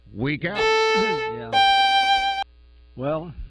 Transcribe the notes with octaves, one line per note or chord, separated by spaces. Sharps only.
A4
G5